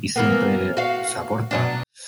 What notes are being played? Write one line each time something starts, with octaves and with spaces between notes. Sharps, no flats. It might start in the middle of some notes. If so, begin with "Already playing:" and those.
E3 A#3 B3
F#4 F5
B2 F#3 D4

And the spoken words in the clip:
y siempre se aporta